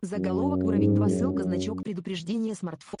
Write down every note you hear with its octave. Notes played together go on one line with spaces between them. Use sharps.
F#2
G#2
F#2
F#2